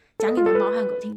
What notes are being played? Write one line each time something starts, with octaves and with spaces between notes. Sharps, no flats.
A4
D#5
F4
A4
B4